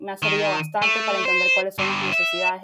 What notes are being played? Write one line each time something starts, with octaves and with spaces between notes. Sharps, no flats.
D#3
A3
C5
G2 D3
E5